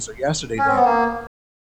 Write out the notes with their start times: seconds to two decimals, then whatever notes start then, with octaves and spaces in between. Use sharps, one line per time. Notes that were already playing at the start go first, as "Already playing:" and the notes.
0.59 C#4
0.68 C4
0.77 B3
0.85 A#3